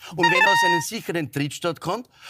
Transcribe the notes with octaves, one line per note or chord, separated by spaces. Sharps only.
A#5
A5
C5
A5
A#5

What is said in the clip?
Und wenn er aus einem sicheren Drittstaat kommt,